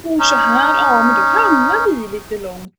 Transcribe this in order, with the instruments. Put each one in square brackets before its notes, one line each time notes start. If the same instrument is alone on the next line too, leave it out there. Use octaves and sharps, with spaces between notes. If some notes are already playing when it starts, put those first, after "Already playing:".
[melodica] C#4 D#4